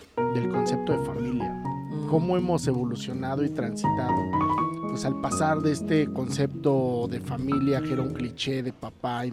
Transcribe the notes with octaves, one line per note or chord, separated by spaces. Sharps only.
B2 A#4
F#3
G#4
B3
C#2 A#4
B2 A#4
F#3 G#5
C#3 A#5
G#3
E2
E2
C#3
G#3
F#2
D#3
G#3
G#1 A#5
F#2 A#5
D#3 B5
C#6
B5
E3 C#6
G#3
C#4
F#2 D#6
E3
G#3
F#2
C#3
E3
G#1
F#2
C#3
E2 E6
D#3
E1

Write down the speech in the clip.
del concepto de familia. Mm. Cómo hemos evolucionado y transitado pues al pasar de este concepto de familia que era un cliché de papá y